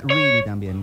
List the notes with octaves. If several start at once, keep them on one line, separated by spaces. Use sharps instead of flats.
C#5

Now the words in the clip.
Rini también.